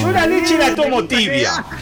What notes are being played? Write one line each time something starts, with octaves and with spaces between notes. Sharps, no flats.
E4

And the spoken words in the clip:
Yo la leche la tomo tibia.